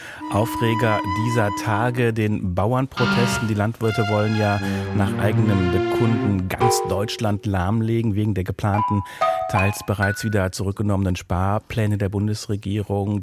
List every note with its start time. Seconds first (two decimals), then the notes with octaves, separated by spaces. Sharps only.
0.21 D#4 B5
2.97 B1 D3 G3 F6
3.81 F5
4.22 G#5
4.56 G2
5.02 A#2
5.42 F4
5.99 C3
6.60 F#4 G#4 A#4 G5 B5 C6
8.74 G#5 B5
9.21 E5 F#5 D#6
9.55 G#5 C6 D#7
10.03 F#6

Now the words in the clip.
Aufreger dieser Tage, den Bauernprotesten. Die Landwirte wollen ja nach eigenem Bekunden ganz Deutschland lahmlegen wegen der geplanten, teils bereits wieder zurückgenommenen Sparpläne der Bundesregierung.